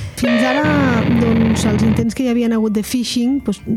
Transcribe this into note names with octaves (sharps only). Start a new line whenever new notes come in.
C#5 D#5
C2 F2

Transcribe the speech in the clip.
Fins ara, doncs, els intents que hi havien hagut de phishing doncs,